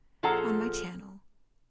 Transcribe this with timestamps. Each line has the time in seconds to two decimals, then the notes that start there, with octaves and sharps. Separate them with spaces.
0.23 A#2 F3 G#4 A4 F#5 A#5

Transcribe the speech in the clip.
on my channel